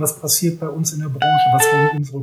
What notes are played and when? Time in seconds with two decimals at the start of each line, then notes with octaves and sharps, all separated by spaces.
1.22 F#5
1.60 A4 A5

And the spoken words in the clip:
was passiert bei uns in der Branche, was wollen unsere